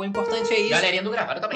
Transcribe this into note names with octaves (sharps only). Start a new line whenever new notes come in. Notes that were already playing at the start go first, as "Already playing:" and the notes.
A#4
A4
A#4